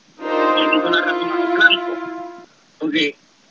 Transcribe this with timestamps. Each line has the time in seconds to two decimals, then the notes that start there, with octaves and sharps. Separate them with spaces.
0.21 D4 D#4 F4 G4 A#4 C5
0.80 E4 F4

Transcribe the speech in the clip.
ni le quito la razón a los blancos. Porque